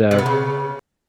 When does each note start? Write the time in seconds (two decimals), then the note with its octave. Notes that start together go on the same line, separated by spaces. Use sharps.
0.11 C3
0.18 B3
0.26 C#3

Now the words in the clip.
uh,